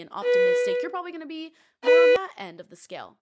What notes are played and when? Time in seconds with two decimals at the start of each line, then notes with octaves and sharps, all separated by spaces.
0.23 B4
1.84 B4